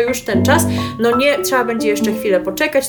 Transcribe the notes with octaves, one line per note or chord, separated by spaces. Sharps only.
C7
G1
C#6
E6
F#4
D4
A3
C5
D#4